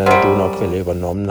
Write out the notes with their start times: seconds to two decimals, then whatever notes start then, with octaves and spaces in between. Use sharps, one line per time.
0.06 F#2 G3 C5 F#5 C6